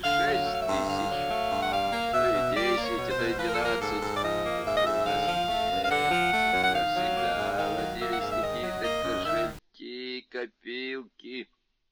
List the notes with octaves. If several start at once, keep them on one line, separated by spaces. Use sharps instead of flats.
D3 F5
F#3
F5
A3
F5
E5
G2
D3 F5
F#3
A3
G2
F#5
G3 F5
A#3
B2 E5
B2
G3 D5
A#3
C#5
B2
C5
B2
F3 B4
A#4
A4
A#3 A#4
G#2 A4
G#2
D5
F3 D#5
A#3
G#2 E5
D#5
G#2 E5
D3 F5
F3
A3
F#2
F5
D3 F#5
F3
A3
F#2
F#5
D#3 F5
F#3
A#3
G#2
D#3 F5
F#3
A#3 E5
F#5
G#2 F5
E5
D#3 D#5
F#3
A#3 D#5
F#2
D#3 E5